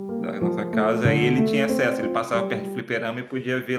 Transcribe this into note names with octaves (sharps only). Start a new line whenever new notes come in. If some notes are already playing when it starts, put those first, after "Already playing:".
Already playing: G3
A#3
F3
A3
D3
A3
C4
F4
G3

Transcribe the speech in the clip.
da nossa casa, aí ele tinha acesso, ele passava perto do fliperama e podia ver